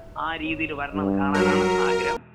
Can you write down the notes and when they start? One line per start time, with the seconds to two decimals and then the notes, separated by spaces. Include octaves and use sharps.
0.94 G2
1.34 F#3 A#4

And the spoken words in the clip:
ആ രീതിയിൽ വരണത് കാണാനാണ് ആഗ്രഹം.